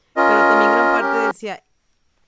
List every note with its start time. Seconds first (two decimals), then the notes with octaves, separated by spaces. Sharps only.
0.16 C#4 F4 A#4 D#5
0.99 C#4 G4 A#4